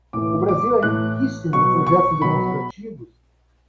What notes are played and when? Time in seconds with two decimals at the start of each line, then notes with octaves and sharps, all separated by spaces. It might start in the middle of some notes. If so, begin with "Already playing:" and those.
0.13 A2 E3 D6
0.49 D6
0.83 A2 E3 F#6
1.53 B2 F#3 C#6
1.87 C#6
2.21 B2 F#3 B5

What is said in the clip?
O Brasil é riquíssimo em projetos demonstrativos,